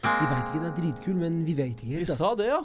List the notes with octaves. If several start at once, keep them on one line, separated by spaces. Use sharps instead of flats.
G#3 A#3 C4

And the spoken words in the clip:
Vi veit ikke, den er dritkul, men vi veit ikke De helt. ass." sa det, ja!